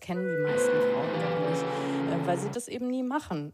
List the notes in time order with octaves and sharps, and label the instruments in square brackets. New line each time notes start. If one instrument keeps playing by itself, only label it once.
[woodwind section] B4
[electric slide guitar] B2 A3 [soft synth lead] C5
[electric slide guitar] A#2 A3 [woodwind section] E3
[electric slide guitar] G4 B4 F5 [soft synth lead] D5
[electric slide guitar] C#3 F3 A4 [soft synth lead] C#4